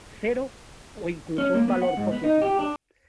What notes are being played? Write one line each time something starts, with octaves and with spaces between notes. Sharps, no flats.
C#4
A#3
B3
F#5
G#2
B3
D#4
G4
D4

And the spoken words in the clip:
cero o incluso un valor positivo.